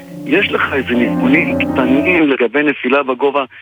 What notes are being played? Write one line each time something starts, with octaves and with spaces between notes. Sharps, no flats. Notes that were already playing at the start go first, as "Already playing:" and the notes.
Already playing: F3 C#4
D3
F2
F2
F3 C4 D4
C4
D3 C#4
C#4
F2 C4 D4
C#4 D#4
F2
D4 E4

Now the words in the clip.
יש לך איזה נתונים קטנים לגבי נפילה בגובה